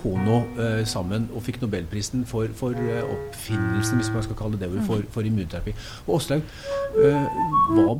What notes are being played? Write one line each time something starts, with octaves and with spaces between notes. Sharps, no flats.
B2 A#4
C#3
A2
C#5
A4
A5
C#6
E4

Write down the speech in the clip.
Hono eh, sammen og fikk nobelprisen for, for uh, oppfinnelsen, hvis man skal kalle det det, for, mm. for immunterapi. Og Åslaug, uh, hva